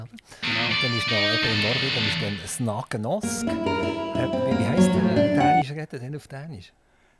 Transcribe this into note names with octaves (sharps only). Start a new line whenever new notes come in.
E2
D5
D#4
E2 A4
A#3
E4
A#4
E4
E4
C4
A#3
F#3
A2
D4
F#5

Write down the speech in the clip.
Oder? Genau. Und dann ist noch, eben in Norwegen ist dann Snagenosk. Äh, wie, wie heisst der Dänisch denn auf Dänisch?